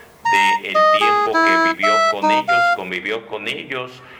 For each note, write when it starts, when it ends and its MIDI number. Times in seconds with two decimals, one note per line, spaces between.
0.25 0.55 82
0.75 0.96 75
1.01 1.26 68
1.34 1.71 64
1.83 2.11 76
2.23 2.40 63
2.48 2.73 77